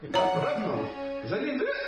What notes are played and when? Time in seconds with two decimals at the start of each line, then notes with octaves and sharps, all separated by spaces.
0.14 C#5 F#5 A#5
0.72 C#4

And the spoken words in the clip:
Да? Раз залез,